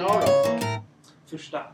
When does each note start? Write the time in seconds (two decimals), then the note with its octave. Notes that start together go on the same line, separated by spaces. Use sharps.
0.08 F3 A3
0.21 D5
0.26 C#3 C#5
0.43 E3 A#3
0.61 A2 A#4